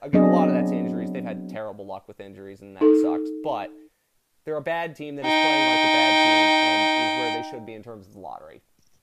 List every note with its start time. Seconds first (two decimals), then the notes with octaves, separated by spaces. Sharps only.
0.13 F#3 B3 C4 D4 G#4 D#5
2.81 D#4 A4
5.25 D#4 G5